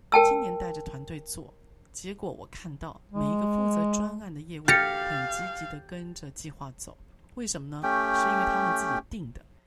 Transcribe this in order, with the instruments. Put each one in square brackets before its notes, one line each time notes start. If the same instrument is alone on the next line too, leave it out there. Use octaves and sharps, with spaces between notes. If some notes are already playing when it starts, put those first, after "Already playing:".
[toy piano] A#4 G5 A5 E6
[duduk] G#3
[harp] G4 [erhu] F5 [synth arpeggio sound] F6 A#6 C#7 [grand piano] A6
[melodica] A3 C#4 G4 G5